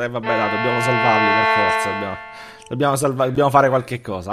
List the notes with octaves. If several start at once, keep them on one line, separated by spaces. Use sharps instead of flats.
A3 F5